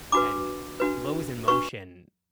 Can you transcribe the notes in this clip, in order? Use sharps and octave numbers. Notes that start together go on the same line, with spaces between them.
D4 F#4 B4 D6
D4 F#4 B4
D4 F#4 B4 C#6